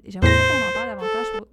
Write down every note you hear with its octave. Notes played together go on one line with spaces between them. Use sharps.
E2 A2 C5 A#6
A4